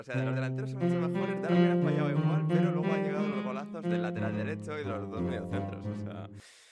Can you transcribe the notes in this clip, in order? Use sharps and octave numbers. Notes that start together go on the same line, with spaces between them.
C3
F3
G3
F3
D3
D#3
F3
G3
G#3
F3
G#2
G2
F2
G2
G#2